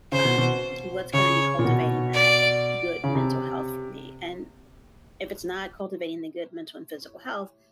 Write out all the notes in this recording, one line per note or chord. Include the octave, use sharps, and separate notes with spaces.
C#3 C5
B2
B2
C#3 C#5
A#2
B2
D5
C#3
C3